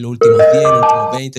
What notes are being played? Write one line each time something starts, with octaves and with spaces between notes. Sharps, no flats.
A#4
D#5
D6
A5